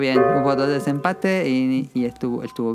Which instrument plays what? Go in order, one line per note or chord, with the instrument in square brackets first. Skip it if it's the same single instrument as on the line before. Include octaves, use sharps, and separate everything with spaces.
[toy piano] F#4 G4 A4 C#5 D#5 F5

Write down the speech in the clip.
bien. Hubo dos desempate y, y estuvo, estuvo